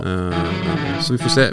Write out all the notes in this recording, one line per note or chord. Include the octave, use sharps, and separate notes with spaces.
E3
E3
F#3
F#3
E3
D3
C#3
E3
E3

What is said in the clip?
Uh, så vi får se.